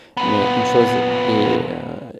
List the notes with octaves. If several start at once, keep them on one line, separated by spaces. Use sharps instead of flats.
A#2 B3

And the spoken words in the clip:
mais une chose est, euh,